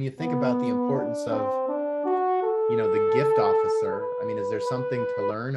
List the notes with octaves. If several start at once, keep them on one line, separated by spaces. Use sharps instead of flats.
B3
D4
C4
D4
F#4
A4
B4
B4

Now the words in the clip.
you think about the importance of, you know, the gift officer, I mean, is there something to learn